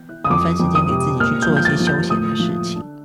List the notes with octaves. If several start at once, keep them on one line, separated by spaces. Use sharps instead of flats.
D#6
F2 D6
F2
D#6
C3
A#2 F6
G6
F3
G6
A6
F3
G6
A2 D#6
F3